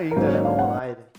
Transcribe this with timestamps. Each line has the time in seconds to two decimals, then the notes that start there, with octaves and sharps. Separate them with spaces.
0.11 A#4
0.16 G#2 F#3 A#3 C#4 C5
0.26 C#5
0.35 D#5
0.45 F5
0.59 F#5